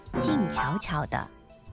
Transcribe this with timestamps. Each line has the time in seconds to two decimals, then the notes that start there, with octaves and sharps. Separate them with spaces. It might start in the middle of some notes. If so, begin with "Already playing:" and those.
0.14 D#2 B2 C5
0.27 D2
0.56 A5 B5 C#6 D#6 F#6 G6